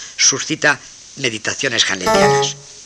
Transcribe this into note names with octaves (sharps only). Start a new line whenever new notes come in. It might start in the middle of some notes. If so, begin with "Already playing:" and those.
A3
G3
C#3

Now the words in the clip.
suscita meditaciones janetianas.